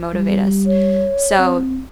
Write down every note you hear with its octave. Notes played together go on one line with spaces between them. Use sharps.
G3
C#5
C4